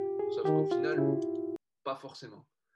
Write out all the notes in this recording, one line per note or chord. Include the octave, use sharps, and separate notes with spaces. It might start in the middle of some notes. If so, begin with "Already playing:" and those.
Already playing: F4 G4
G#4
D#3 G4
F4
C#3 E4